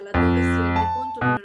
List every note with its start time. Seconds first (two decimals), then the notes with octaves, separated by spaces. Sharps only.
0.14 F2
0.76 A5
1.21 B2